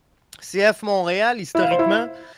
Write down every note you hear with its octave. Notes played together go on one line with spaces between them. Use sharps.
E4
F5
C5
E4